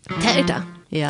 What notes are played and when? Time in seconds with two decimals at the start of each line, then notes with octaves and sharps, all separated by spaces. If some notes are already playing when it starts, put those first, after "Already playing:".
0.11 F#3
0.16 E3
0.22 A3
0.28 F3